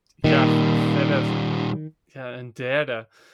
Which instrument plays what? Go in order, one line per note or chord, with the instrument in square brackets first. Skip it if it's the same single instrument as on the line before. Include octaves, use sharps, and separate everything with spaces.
[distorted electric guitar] A#2 G3 [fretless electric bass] D#3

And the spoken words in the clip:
ja, verder. Ja, een derde.